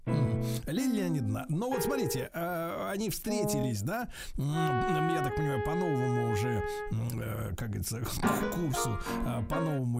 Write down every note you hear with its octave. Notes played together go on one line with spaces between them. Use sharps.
B2 A3 E4 B4
C4
G4 G#4 A#4 B4 G#5
G#3
F#4
G#4
A1 D2 C3 G#3 D6 F6
G#3 B4
F4 G#4 A#4 D6
F#2 A#2
C4 C#4 A#4 C#5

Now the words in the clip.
Леонид Леонидовна, ну вот смотрите, э, они встретились, да, я так понимаю, по новому уже, э, как говорится, курсу, э, по новому